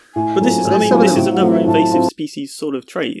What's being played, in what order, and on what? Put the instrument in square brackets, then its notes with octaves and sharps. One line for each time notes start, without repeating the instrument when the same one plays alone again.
[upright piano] A2 [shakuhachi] G#5
[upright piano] F#3 A3 C4 F4
A2
F#3 A3 C4 F4
[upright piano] A2 [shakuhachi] G5
[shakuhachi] F#5
[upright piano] F#3 A3 C4 F4
[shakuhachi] E5
[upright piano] A2 [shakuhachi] A5
[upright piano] C4 F4